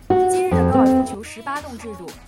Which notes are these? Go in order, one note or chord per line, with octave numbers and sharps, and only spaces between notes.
F#4
F2
C4